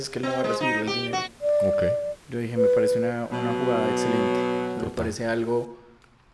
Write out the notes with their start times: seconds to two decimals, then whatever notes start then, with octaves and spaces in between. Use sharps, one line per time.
0.23 C4
0.44 G#3
0.61 D#4
0.87 G4
1.13 F#4
1.42 D5
2.57 B4
3.30 B2 F#3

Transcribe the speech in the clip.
es que él no va a recibirle el dinero. Ok. Yo dije, me parece una, una jugada excelente. me parece algo,